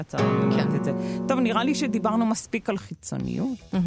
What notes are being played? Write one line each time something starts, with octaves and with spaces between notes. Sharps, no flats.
A#2 F#3 G#3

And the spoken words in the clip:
הצער אני אומרת כן. את זה. טוב, נראה לי שדיברנו מספיק על חיצוניות,